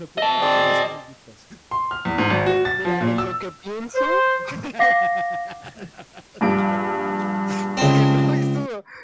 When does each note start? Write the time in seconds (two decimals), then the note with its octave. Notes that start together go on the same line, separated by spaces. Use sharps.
0.18 D#5 E5 A5
0.41 C4 G#4 D5
1.71 C6
1.91 F6
2.05 E2
2.18 G#2
2.30 G#1
2.46 F#4
2.65 A6
2.85 F3
3.01 A#2
3.18 E6
3.96 C5
4.79 F5 F#5 D6 A#6 C7
6.41 A#1 G2 D7
7.77 C#2 C4